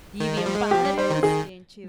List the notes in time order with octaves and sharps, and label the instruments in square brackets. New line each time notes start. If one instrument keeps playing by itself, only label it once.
[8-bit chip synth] D#3
F3
G3
G#3
[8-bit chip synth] F3 [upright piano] G4
[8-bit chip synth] G3
[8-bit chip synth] G3 [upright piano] C5
[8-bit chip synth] D#3
[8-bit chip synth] D#3 [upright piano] G#4